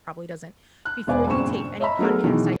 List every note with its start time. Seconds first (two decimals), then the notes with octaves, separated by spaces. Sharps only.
0.85 F#6
1.07 E1 B3 C5 D5 G#5
1.27 F#1 G2 A#2 C4 C#6 E7
1.80 C#5 D#5 E5 A#5 B5
1.99 F#3 G#3 A3 B3 G#4 A#4
2.24 B2 D#3 E3 F#3 G#3